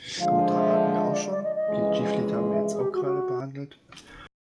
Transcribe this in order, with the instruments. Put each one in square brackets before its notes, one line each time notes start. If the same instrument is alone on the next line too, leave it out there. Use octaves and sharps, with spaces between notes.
[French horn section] D3 F3 G#3 [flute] F5
[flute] E5
E5
D#5
D5
D5
D#5
D#5
[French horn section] F2 C#3 E3 G#3
[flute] E5
G#4
G4
F#4
F#4